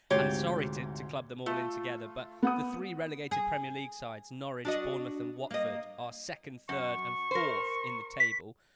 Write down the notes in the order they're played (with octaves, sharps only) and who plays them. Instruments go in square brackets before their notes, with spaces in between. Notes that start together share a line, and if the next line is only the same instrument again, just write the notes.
[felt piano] D2 G#2 C3 [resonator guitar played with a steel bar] F4 G4 C#5
[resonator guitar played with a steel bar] A3 [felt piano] F4
[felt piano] B3 F#5 D#6
[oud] G#4
D4 F#4 D#5
A#3 D#5
[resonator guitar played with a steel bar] F#2 [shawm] C#6
[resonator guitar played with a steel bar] A#4 C5
[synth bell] B6